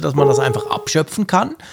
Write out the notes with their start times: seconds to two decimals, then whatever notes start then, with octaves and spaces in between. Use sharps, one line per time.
0.18 G#4 A4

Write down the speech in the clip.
dass man das einfach abschöpfen kann?